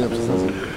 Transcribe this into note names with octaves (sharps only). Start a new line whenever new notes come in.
A#2
F#2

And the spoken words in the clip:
no, przesadzam.